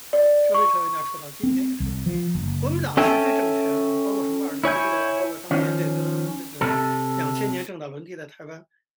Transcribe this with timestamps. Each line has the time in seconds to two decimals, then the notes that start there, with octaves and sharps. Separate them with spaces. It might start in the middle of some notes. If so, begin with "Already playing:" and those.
0.13 D5
0.54 C#6
1.43 C4
1.80 C2
2.06 F3
2.35 F#1
2.97 C#4 A4 E5 G5 G#5
4.64 E4 C#5 G#5 G6
5.51 D#3 F3 C#4
6.61 C3 A4